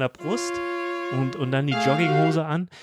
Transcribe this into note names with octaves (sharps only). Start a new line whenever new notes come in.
F4 C#5
A3 G#4 F5
F#4 G4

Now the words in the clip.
der Brust und, und dann die Jogginghose an.